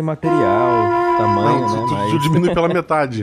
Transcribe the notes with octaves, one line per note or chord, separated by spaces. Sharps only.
F4 B5